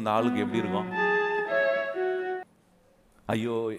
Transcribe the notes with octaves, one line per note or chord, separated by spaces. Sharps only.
B3
F#3
G#4 A5
C#5 E5
F#4